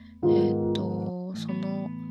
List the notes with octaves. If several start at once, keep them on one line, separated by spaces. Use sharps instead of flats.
G#2 D#3 G#3 B3 F4